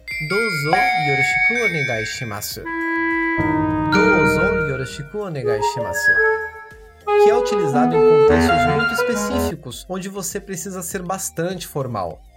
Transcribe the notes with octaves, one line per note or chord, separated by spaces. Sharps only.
C7 D7
F6 C#7
F#5 G#6 A#6 C#7 D7
G6 D7
E4
A1 F#2 D#3 D#4
D#1 F#3 G3 A#4 F6 F#6 D7
G#4
A#5
D5
G#6
A4
G#4
B4
G#4
B3
A4
E2
F5
D3
F6
B4
G#3
E2